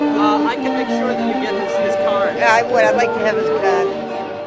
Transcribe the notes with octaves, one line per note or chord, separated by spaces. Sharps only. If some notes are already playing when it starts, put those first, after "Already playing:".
Already playing: D4
D4
C4
A#3
A#3
C4
G4
D5
D5
C5
A#4
A4
G4